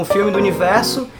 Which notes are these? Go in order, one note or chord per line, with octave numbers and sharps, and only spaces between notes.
D5
C#5
E2 B2 G#3 B3 A#4 C5
C#3 F#3 B3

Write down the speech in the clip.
um filme do universo